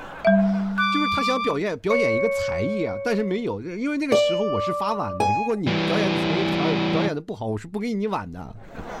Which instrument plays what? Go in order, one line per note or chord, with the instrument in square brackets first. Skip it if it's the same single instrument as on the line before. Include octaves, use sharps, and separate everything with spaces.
[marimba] G3 E5
[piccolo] D6 [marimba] F#6
[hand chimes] C#5 C#6 C#7
[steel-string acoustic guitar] D5
G#5
[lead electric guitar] E3 G3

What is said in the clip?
就是他想表演表演一个才艺啊，但是没有，因为那个时候我是发碗的。如果你表演的才艺他表演的不好，我是不给你碗的。